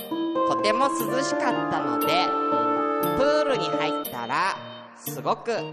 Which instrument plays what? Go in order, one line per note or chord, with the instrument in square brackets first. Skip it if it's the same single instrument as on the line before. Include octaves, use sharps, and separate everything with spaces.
[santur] E4
C5
C5
E4
[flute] F4 [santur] D5
[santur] D4
G#4
[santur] D4 [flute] A4
[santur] D4
D4
D4
G#4
G#4
D4
F5
D4